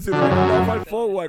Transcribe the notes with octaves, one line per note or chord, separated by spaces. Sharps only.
D3
C#3
F#2